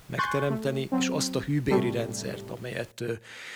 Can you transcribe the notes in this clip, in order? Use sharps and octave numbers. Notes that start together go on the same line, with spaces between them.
G#5 C6 C#6 F#6 G6 A6
A3
F#3 C4
A2 C3 G3 A3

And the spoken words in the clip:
megteremteni, és azt a hűbéri rendszert, amelyet